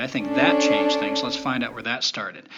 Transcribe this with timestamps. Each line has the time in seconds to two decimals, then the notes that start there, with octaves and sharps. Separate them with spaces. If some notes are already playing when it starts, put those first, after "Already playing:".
0.20 C#4 D4 A4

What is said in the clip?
I think that changed things. Let's find out where that started.